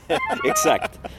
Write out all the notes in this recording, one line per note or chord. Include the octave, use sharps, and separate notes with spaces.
C6
A5
F6
C#6
D#5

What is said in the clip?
Exakt.